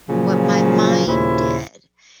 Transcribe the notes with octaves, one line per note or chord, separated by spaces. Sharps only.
A#2 C#3 F3 F#3
D#2 A#2 C#3 E4 C5